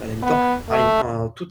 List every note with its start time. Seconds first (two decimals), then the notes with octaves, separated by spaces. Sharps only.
0.23 B3
0.70 A3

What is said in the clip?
à la mi-temps. tout